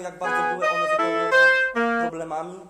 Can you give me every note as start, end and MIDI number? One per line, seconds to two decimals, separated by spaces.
0.24 0.52 59
0.24 0.52 68
0.24 0.52 71
0.24 0.52 80
0.62 0.97 75
0.98 1.27 64
0.98 1.27 69
1.32 1.66 72
1.75 2.06 58